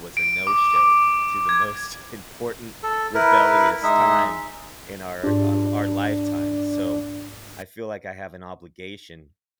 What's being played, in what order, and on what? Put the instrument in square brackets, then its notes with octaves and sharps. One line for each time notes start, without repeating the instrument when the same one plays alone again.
[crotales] D7
D6
D6
G#6
[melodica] A4
E4 A#4 B4
G#3 D#4 E5
[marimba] G#2 F4 G4 [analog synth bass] D4